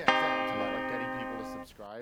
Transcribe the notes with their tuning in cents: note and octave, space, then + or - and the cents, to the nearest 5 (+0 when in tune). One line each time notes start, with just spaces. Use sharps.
C4 +0 D#4 +0 G4 +30